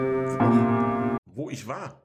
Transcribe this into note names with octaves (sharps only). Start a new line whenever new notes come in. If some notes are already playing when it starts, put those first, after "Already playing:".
Already playing: C3
A#2